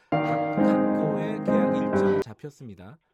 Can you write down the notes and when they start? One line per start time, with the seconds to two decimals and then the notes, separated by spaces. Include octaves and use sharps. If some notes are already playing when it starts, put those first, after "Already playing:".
0.12 D#3 D5 F5
0.57 G#3 C4 D#4
1.03 D#3
1.48 G#3 C4 D#4
1.93 G2